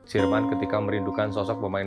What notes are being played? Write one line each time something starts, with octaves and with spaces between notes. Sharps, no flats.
C#4 B4 F5 A#5 C6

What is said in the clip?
Jerman ketika merindukan sosok pemain